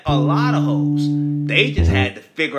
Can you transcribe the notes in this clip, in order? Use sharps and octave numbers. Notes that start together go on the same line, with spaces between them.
D3
E2
G2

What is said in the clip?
a lot of holes. They just had to figure